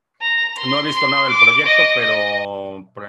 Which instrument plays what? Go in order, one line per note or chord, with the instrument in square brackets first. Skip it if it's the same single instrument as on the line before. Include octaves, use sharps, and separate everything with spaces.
[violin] A#5
C6
C6
D6
D#5
D#5